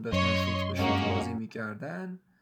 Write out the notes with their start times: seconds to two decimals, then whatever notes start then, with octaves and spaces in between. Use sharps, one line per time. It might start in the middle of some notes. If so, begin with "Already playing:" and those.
0.12 F#2 C#5 D#5 C6
0.79 G2 G#3 A#3 C#4 F#4